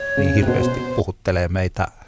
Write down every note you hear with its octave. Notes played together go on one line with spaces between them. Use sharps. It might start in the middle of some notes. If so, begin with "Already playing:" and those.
Already playing: C#5
C#3
B4
C3
B2 C5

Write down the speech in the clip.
niin hirveästi puhuttelee meitä